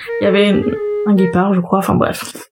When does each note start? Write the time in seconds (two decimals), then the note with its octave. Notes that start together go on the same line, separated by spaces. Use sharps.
0.08 A#4
0.22 A4
0.35 G#4
0.49 G4
0.62 G#4
0.70 A4
0.77 G#4
1.17 A#4